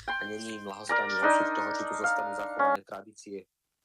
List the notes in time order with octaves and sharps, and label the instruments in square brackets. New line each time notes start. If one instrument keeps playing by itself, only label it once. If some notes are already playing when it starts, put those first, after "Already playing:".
[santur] G5 C6
A#4 D5 A#5
D4 D#4 C6
F5
C#4